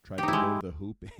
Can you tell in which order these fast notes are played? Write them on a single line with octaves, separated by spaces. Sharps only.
G4 D#4 E4 G#3